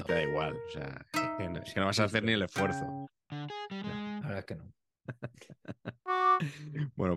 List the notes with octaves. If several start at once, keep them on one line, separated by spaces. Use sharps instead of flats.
A#4
D#4 E5
C#3 G5
D3
G#4
G3
G#3
F#4 D6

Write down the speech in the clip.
te da igual, o sea, que no, vas a hacer ni el esfuerzo. No, la verdad es que no. bueno,